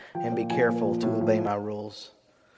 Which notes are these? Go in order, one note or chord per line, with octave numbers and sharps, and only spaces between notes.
F3 G5
A#2
F3 G#5
A#2
F3
A2
F3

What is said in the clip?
and be careful to obey my rules.